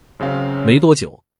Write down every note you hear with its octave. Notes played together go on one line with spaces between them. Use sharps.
F#2 C#3 C4 F5